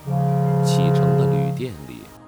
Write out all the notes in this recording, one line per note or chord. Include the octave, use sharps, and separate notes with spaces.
C#3 F3